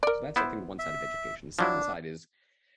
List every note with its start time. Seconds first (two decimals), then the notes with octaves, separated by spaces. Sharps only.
0.03 A#4 D5
0.36 B3 E4 C5
0.79 E5
1.59 F3 F#3 D4 E4